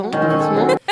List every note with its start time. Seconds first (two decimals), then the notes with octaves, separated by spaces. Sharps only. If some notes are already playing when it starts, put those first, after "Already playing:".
Already playing: F#3
0.13 D#3 C#4
0.22 C4
0.30 C#4
0.40 A4
0.54 F#3 C4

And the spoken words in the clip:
ans, honnêtement,